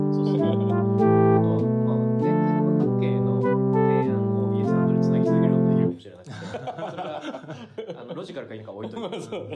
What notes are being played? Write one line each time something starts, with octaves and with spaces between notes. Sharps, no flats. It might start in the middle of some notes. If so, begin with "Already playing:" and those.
Already playing: D3 G3
A2 G3 E4
F4
A2 E3 A3 G4
B2 A3
D3 F3 A3 A4
B2 G3
C3 G3 B4
A4
A2 G3
C3 F3 A3 F4
C3 F3 A3 E4